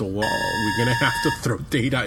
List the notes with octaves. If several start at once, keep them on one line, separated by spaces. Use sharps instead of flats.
A#5 G#6 A6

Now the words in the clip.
a wall. We're going to have to throw Data